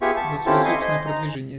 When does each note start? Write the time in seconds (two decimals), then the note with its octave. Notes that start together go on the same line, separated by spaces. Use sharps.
0.02 B3 F4 G4 G#4 E5 C#6
0.16 A5 C#6
0.46 C4 C#4 E4 F4 G4 A4
0.65 D#5 E5 G#5 C6 C#6 D#6
0.81 C5 D#5 G#5
1.07 D#4 A#5